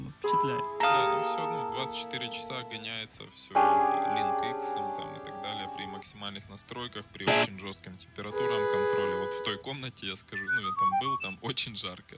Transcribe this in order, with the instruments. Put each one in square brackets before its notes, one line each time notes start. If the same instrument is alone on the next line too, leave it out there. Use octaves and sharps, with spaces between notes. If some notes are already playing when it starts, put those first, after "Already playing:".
[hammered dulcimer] E4 B5 C6 [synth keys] G#4
[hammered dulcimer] A#3 G4 [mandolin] A4 F5 [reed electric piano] A#5 D#6
[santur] C#4 D4 G4 G#4
[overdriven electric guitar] A#2 D4 [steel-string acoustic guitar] G#4 E5
[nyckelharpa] G#4 B4
[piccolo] A6
F#6
D#6
C#6
G5
C#6
E7